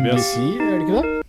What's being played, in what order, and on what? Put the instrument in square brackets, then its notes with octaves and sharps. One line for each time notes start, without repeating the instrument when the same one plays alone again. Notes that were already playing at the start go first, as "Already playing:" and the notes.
Already playing: [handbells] F5
G4
D#4
A#4